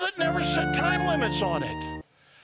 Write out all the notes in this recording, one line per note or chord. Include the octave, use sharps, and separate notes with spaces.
D2 D3 F3 F5
F#5
G#5
A#5
D#2 D#3